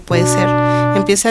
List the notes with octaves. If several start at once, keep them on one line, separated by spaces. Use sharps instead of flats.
B2 D4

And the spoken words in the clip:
puede ser, empieza